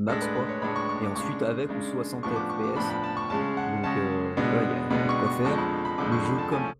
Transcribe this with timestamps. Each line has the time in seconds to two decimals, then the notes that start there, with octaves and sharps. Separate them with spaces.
0.08 A2 G#3 D4 A4
0.22 B4
0.35 B4
0.49 C#5
0.62 A2 G#3 D4 B5
0.76 C#6
0.89 C#6
1.03 D6
1.16 C#3 G#3 D4 C#6
1.69 C#3 G#3 D4
2.23 A2 F3 B3 D4 C#6
2.36 D6
2.50 C#6
2.63 D6
2.76 A2 F3 B3 D4 B5
2.90 B5
3.03 A5
3.17 C#6
3.30 C#3 G#3 C#4 A5
3.57 F#5
3.84 C#3 G#3 C#4 A5
4.37 B2 G#3 B3 D4
4.90 B2 G#3 B3 D4 B5
5.09 C#6
5.26 C#6
5.45 F2 D3 F3 G#3 C#6
5.58 B5
5.85 B5
5.98 F2 D3 F3 G#3 D6
6.12 C#6
6.25 B5
6.38 A5
6.52 F3 A3 C#4 G#5